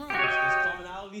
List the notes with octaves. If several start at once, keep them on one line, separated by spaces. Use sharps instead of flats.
F#4 G4 C#5 D#5 G5